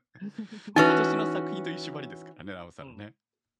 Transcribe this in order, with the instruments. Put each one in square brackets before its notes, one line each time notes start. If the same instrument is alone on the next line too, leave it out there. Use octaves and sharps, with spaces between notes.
[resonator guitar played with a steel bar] E3 C#4 F#4 [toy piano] D#4 B4